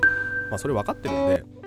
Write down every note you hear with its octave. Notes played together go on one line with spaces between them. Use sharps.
G6
C#4 E4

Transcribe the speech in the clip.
まあそれ分かってるんで、